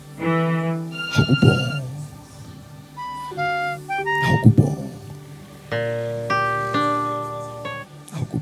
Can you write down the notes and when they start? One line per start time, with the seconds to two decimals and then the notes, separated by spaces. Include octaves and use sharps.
0.20 E3
0.94 F6
2.97 B5
3.37 F5
3.89 G5
4.05 A#5
5.72 A#2
6.30 G4
6.74 D4
7.65 C#5